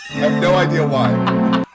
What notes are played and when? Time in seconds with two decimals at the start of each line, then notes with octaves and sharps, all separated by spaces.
0.11 D3 A3 C4
0.94 B2 F#3 A3 C4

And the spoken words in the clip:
have no idea why.